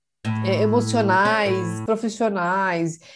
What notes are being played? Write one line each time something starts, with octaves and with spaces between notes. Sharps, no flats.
A2
C#4
A2